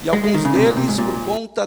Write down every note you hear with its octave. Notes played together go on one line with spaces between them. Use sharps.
G#3
G#3
D#3
C#3
C3
A#2
C3
G#2
A#2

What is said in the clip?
e alguns deles por conta